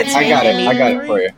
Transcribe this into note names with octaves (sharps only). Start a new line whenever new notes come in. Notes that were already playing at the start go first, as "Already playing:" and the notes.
C#4
D4
B3
F#4
B3